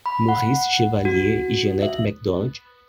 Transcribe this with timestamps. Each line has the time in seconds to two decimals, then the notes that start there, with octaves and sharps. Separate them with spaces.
0.06 B5
0.28 F#5
1.05 F#4
1.82 E5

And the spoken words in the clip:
Maurice Chevalier e Jeanette MacDonald,